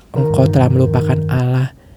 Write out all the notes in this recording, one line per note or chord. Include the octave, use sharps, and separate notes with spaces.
D#3 A#4
G2
D#3
G2
D#3
F2
D#3